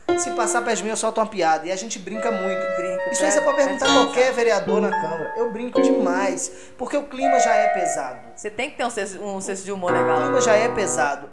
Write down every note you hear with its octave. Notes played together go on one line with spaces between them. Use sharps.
F4
C#5 E5
A#5
C#4 A#4
G3 F#4 A4
A5 G#6
C4 C#4 F#4 A#4 C5
D#5 F5 F#5
B2 D#3 B3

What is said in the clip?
Se passar mim, eu solto uma piada. E a gente brinca muito. Brinca, Isso aí você pode perguntar a qualquer vereador na Câmara. Eu brinco demais. Porque o clima já é pesado. Você tem que ter um senso, um senso de humor O legal. clima já é pesado.